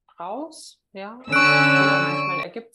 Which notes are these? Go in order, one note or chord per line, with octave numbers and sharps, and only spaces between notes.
D3 C#4 C#6 E6 F#6 D7